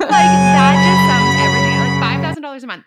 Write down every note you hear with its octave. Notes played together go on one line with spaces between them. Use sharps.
F#2 C#3 F#3 G#5
B5